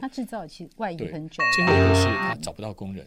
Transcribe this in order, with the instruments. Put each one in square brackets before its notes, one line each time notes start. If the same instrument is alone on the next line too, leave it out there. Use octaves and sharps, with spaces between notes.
[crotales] C#6 A#6 E7
[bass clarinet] F#2 [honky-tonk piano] C3 F3 G4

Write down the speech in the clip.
它制造其实外移很久。最后一个是它找不到工人。